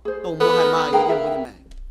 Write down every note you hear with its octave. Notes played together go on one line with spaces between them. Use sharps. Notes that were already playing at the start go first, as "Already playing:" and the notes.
G#4 C5
B3 A4 B5
D#4 A#4
A#3 G#4 G5 A#5
E5